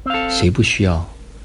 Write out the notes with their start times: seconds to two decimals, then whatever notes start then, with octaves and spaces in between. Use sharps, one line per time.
0.06 C4
0.10 F5
0.14 A4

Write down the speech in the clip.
谁不需要